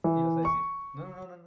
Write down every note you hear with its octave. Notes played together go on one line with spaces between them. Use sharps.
E3
C#6